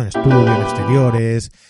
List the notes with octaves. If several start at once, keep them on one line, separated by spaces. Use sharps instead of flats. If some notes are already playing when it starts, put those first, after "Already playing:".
A#2 E4 G4
A#2 G4 B4
A#2 G4 B4
A#2
E3